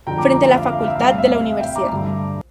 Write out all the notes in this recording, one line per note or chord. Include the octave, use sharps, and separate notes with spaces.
F2 D3 F3 G5 A#5
A#5 D6
A#5 D6
E5
F5
E5
F5
E5
F5
E5
F5
D2 C3 G3 E5
F5
E5
F5
E5
E5
E5 G5
A#5 D6
G2 D3 G3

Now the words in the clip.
frente a la facultad de la universidad.